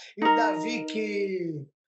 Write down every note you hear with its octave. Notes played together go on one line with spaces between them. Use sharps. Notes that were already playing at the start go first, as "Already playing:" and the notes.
D#4 A#4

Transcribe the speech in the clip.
E o Davi, que